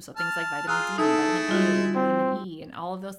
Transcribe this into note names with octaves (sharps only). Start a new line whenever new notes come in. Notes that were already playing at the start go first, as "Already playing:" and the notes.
A5 F6
F4 G#4 F5 A#5 E6 F#6
A3 D#4 E4 G#4 A4
G3 G#3 F4 F#4
C4